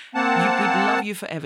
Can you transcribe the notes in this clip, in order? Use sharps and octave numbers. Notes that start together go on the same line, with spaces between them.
A#3 C4 F#5 A5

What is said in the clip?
you, we'd love you forever.